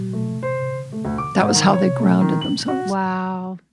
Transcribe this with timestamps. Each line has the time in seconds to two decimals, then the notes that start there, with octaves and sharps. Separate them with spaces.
0.13 A3
0.43 C5
0.92 A3
1.05 D2
1.18 D6
1.41 G#2
1.55 D#3
1.74 C#5
2.00 A3
2.21 D#3
2.41 F#7
2.68 F#4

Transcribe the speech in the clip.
Mm. That was how they grounded themselves. Wow.